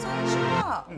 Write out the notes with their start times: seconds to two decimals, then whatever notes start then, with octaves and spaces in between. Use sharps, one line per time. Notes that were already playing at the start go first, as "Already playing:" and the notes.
Already playing: C3 F3 A3 A#4
0.13 C5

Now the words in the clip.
最初はうん。